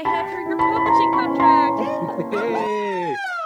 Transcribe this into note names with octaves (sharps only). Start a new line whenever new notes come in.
G4 A5 B5
E4
A5 B5
B5
B4 A#5 C6
B5 C#6
C#4
A#5 C6
C#4
A#3
F3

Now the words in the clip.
have here your publishing contract. hey,